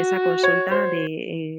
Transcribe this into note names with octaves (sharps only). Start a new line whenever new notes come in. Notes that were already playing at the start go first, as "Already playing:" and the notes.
Already playing: F#4
C#5
C5